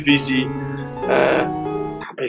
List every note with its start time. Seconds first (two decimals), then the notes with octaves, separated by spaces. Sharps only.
0.09 C#3 A4 A5
0.32 C#3
0.55 C#3
0.79 B3
0.97 A5
1.02 F#3 G#4 G#5
1.26 D#3
1.33 F#4 F#5
1.49 D#3
1.65 G#4 G#5
1.73 A3